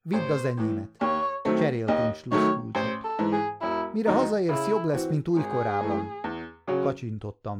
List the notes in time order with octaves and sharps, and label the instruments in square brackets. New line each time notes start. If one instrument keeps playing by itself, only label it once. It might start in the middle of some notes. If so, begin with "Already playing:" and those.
[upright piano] A1 [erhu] C5
[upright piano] A2 E3
[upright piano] D#2 [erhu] C#5
[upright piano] D#3 F#3 A3 C4
[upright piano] D#2 [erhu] D#5
[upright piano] D#3 F#3 A3 [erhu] C#5
[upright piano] A1 [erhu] C5
[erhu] A4
[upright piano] G#2 E3
[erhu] G#4
[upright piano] E1 [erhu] E4
[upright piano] E2 D#3 F#3 [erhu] D#4
[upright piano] C#3 [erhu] E4
[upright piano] E3 C4 F#4
[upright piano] G#1 [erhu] G#4
[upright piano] G#2 E3 A3
E2
C#3 F#3 C#4 F#4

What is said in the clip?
vidd az enyémet. Cseréltünk sluszkulcsot. Mire hazaérsz, jobb lesz, mint újkorában. Kacsintottam